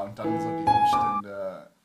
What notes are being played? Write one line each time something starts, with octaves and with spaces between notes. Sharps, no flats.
E3
G#5
D6